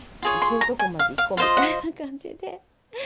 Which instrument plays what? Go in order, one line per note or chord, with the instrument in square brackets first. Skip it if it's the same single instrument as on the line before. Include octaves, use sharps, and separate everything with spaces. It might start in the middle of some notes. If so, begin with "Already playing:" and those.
[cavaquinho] F4 G#4 C#5
C6
A#5
G#5
F5
F5
F4 C5 D#5 F5
F#5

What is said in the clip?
行けるとこまで行こうみたいな感じで。